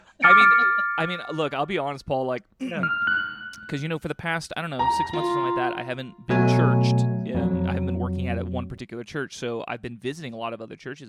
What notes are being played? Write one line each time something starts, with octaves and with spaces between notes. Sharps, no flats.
D6 F6 A6 C#7 D7
F6
F#6
A#5
F4
B2 F#3 A3 G#5
F2 F#3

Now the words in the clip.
i mean i mean look i'll be honest paul like because you know for the past i don't know six months or something like that i haven't been churched um, i haven't been working at one particular church so i've been visiting a lot of other churches